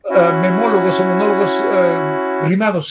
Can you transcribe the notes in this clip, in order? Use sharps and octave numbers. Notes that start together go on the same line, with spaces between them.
C#4 E4 F#4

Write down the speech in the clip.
eh, memólogos o monólogos eh, rimados